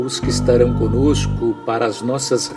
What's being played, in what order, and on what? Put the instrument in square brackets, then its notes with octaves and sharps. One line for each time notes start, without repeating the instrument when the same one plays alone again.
[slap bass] G1 B3